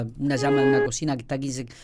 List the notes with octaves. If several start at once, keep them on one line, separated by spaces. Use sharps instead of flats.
D#2 C#3 G#3 G#4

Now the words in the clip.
una llama de una cocina que está a 15